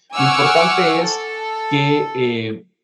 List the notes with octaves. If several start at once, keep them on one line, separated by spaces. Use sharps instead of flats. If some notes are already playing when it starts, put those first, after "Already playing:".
F#5 G#5 C#6 D6 E6 F6
A4